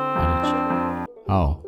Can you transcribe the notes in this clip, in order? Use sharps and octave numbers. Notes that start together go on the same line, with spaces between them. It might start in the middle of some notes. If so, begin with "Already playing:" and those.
Already playing: D3 C4
F2
D4
F2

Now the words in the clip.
አለች። አዎ